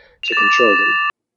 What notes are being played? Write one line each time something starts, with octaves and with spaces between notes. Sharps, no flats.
D6 A6 E7 F7